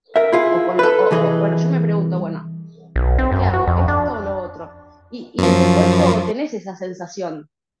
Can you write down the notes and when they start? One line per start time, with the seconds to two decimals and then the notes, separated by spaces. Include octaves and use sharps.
0.16 A#4 E5
0.32 E4 F4 G#4
0.79 A4 B4
1.11 C2 E3 G#4 D#5
2.96 B1
3.18 C4
3.32 F#2
3.53 F#4
3.68 F2
3.88 D4
5.38 F#2 F3